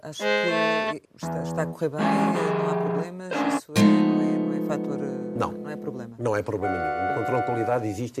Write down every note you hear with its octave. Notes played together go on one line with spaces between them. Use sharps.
G#3 C5
A3
E2
E3 G#3 A#3 C#4 G#4
F3 G4 G#4
C#4 D4 A#4 C5
F3 G#3 A3 B3 D#4
F#4 B4 D5 F5 F#5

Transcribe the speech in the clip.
acho que está, está, a correr bem, não há problemas, isso é, não, é, não é fator, não, não é problema? Não é problema nenhum. O controle de qualidade existe